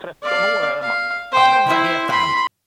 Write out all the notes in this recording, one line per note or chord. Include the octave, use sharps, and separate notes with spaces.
D5 F5
F5
C5 G5
E4 C5
B5 C6